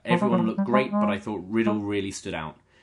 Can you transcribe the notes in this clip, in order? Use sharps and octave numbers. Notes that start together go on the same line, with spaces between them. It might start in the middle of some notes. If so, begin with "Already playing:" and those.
F3
G#3
F#3
F3
F#3
G3
G#3
G#3
G#3